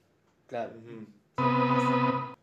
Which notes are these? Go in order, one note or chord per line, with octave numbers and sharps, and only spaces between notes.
C3 B3 B4 D#6